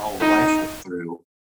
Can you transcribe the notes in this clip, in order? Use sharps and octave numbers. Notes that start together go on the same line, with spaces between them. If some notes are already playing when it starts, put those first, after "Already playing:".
D#4